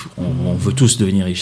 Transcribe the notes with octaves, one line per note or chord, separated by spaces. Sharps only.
C4
C3 B3
C3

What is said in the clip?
on, on veut tous devenir riche.